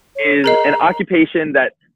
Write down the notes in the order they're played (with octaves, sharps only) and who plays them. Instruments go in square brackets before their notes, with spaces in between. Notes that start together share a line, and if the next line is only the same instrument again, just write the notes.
[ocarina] C#5
[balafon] G#4 A#4 D#5 [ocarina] A#5